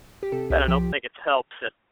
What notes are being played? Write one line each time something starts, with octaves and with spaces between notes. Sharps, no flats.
G4
C3 A4
C2 G4
F3 G4